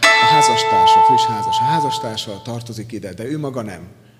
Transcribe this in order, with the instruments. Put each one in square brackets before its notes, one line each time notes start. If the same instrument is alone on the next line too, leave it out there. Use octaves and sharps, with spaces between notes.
[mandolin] A4 E5 E6